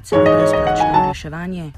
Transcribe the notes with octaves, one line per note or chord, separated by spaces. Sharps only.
G#2 E3 G#3 C#5
D#5
C#5
D#5
F#5
G#5
F#3 A5